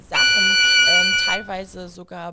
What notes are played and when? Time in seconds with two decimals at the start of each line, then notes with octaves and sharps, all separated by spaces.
0.16 F#6 D7